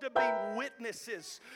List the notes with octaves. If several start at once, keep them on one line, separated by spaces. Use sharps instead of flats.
A#4 B4 E5 G5 A#5 G6